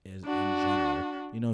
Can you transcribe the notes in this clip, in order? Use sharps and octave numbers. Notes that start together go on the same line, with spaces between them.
D4 F#4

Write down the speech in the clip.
as in general. You know,